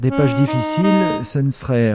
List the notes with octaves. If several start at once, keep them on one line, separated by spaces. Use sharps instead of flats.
C#4
D#4
D#4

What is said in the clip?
des pages difficiles, ce ne serait